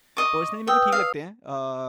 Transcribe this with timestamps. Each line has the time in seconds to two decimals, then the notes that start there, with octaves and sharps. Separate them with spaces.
0.17 D#5 C#6 D6
0.67 B4 G5 D#6 E6
0.92 F5